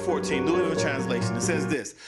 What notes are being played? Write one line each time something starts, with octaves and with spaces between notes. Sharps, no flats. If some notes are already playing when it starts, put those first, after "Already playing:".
Already playing: G2 A#4 C#5
F#3 G4 B4
G2 F#4 A#4
F#3 A#4 C#5
A#2 A#4 C#5
F#3
A#2
F#3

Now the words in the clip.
14, New Living Translation, it says this,